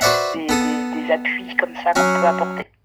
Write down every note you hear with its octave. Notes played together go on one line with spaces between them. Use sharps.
F#4 B4 C5 D5 E5 F#5
B3 A4 D#6
F#3 C#4 F#4